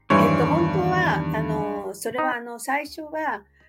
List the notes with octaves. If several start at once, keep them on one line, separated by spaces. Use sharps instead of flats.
E2 G2 D#3 E3 C5 C#5
D#4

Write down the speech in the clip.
えっと、本当は、あの、それはあの、最初は、